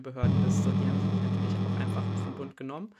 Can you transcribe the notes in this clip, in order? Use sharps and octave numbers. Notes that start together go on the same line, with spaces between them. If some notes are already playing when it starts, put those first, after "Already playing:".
G#2 D3 F#3 G3